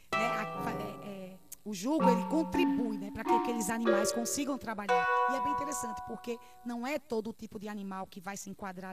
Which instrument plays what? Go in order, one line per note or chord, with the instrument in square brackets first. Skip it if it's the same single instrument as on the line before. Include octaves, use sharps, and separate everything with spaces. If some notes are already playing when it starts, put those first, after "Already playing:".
[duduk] E3 [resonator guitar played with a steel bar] G4 [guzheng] E5
[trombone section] D#2 C#3 F#3
[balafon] F#3 A4 A5 A#5
C#4
D4 E4 F4 F#5 A#5
F4 G4 A#4 C#5 D5
[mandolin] F#4 B4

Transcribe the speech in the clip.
Né? A, é, é, o jugo, ele contribui, né? Para que aqueles animais consigam trabalhar. E é bem interessante, porque não é todo tipo de animal que vai se enquadrar